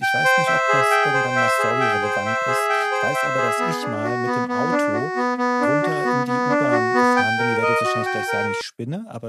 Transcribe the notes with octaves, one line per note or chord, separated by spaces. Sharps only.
G5
C5
E5
G#4
G5
C5
E5
G#4
G5
C5
E5
G#4
G5
C5
E5
G#4
B3
D4
F#4
B3
B3
D4
F#4
B3
B3
D4
F#4
B3
B3
D4
F#4
B3
G5
A#4
D#5
F#4
G5
A#4